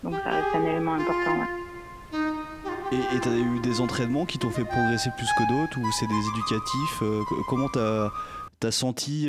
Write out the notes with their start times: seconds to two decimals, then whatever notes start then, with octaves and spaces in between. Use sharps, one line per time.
0.11 G4
0.30 G4
0.40 G#4
0.97 F4
2.12 D#4
2.64 G4
2.69 F4
2.83 G4
2.97 G4
3.10 F4
3.22 D#4
3.34 F4
3.54 F4
3.68 F4
4.40 F4
4.54 D#5
4.69 G5
5.27 G#5
5.84 B5
6.12 C6
6.27 D6
6.40 D#6
6.70 C6
7.19 C6
7.26 B5
7.41 C6
7.55 D6
7.84 D#6
7.98 D6
8.12 D#6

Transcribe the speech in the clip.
donc ça reste un élément important, ouais. Et tu as eu des entraînements qui t'ont fait progresser plus que d'autres ou c'est des éducatifs euh, Comment tu as, senti